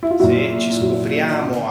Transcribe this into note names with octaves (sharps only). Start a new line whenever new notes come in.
E4
F4
A#2 F#3 E4 F#4
A#2 F#3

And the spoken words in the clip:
se ci scopriamo